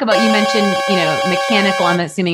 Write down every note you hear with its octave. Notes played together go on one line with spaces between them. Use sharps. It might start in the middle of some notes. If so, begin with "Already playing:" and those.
C#5 G5